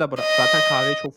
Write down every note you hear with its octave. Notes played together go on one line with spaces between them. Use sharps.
D#5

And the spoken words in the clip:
de bırak. Zaten kahveyi çok